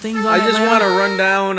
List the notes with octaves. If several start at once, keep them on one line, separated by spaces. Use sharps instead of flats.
A4
A#4